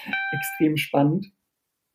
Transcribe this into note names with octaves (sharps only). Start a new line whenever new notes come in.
G5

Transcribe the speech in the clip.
extrem spannend.